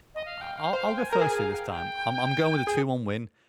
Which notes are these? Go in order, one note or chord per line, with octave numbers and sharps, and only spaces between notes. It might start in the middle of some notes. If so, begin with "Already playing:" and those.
D#5
F5
G5
F5
C5 F5
G5
G#5
A#4 A#5
G#4 G#5
F5
G5
G5
G#4